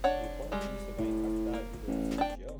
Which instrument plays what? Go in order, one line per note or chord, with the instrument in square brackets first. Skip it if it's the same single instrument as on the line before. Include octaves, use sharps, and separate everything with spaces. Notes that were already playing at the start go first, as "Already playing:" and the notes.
[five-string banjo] D4 C#5 F#5
G3 G#3
[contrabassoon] A2
[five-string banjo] A#3
[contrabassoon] A1
[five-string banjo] D4 G5